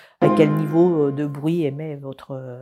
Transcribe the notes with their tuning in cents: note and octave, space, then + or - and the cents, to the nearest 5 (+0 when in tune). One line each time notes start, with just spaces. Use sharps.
G#3 +0 C4 +10 F4 +0